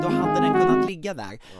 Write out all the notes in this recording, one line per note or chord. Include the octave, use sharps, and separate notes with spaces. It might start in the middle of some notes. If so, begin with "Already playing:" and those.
Already playing: D#3 F4
G#3 C4
D#3 G#4
G#3 C4
D#3 F#4
G#3 C4